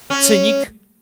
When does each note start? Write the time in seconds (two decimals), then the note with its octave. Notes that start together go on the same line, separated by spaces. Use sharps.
0.10 C#4